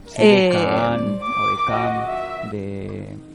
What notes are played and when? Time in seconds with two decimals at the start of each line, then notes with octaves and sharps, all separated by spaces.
0.17 A5
0.52 D5
1.22 D6
1.70 F#4 D#5
2.06 E5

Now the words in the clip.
Sí, Eh, de Can o de Cam, de...